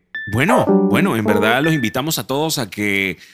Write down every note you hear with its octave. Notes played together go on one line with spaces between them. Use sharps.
A6
C5 C#5 D#5 E5 G5 A5
F#3 G3 D4
A3 G#4 A#4
A6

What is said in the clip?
bueno, bueno, en verdad los invitamos a todos a que